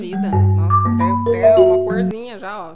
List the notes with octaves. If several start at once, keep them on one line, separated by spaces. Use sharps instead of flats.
G3
G2
D6
A#3
B5
A#4
E5
F#4
F#3